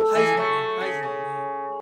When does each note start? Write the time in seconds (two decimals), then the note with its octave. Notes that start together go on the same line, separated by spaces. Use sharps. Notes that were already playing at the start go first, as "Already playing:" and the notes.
Already playing: A4
0.15 E3 G#3
0.37 F#3 A3
0.81 C#3
1.03 C#3